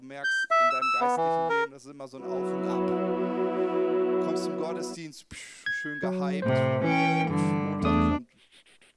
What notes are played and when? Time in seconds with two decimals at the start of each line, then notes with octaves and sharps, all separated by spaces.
0.24 G6
0.51 E5
0.70 E6
0.82 E6
1.01 B3
1.17 E3
1.49 A#4
2.21 F#3 B3 E4
5.66 G#6
6.03 F#3
6.42 A2 C3 C5
6.84 E3 C#4 G5
7.28 G2 D3
7.82 E2 A3 D4 D#6